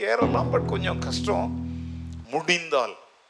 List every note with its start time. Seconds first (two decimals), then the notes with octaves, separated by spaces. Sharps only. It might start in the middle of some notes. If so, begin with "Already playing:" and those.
0.22 E2 B2 B3 C#4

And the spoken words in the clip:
ஏறலாம் பட் கொஞ்சம் கஷ்டம். முடிந்தால்.